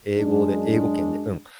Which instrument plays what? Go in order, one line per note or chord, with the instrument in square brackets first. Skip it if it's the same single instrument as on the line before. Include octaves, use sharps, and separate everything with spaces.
[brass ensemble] F#2 G#3 D4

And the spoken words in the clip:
英語で、英語圏で。うん。